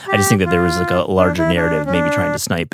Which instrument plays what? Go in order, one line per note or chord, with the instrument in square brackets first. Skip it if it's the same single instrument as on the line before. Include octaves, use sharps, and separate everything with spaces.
[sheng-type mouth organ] G4
F4
D4
E4
D4
C#4
D4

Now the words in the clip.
I just think that there was like a larger narrative, maybe trying to snipe.